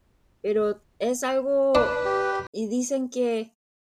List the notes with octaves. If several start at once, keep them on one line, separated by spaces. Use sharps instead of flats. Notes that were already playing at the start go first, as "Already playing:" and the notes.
D4 B4
G4